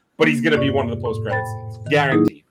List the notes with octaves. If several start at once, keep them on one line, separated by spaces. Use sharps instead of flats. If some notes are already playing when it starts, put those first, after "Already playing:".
A#3
F2 G#2 C3 G4 D5 C#6
A2
C5 G5 B5 A6
D#3
A2 F#3 A#3 D#4 E4 G#4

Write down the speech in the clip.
but he's gonna be one of the post credit scenes, guaranteed.